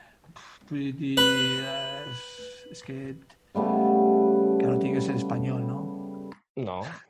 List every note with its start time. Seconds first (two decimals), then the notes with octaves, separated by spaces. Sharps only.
1.17 B4
3.55 C#3 G3 A3 B3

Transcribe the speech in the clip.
es, es, que, claro, tiene que ser español, ¿no? No,